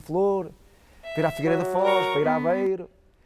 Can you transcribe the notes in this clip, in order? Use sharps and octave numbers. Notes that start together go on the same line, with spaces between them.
E5
F#3
A#4 A#5 C#6
B3